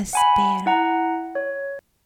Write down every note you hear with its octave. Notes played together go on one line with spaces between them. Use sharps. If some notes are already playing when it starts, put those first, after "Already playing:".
F#5 G#5 B5
E4 F#5 A#5
C#5